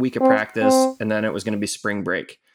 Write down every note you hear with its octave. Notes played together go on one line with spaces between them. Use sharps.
C4
C4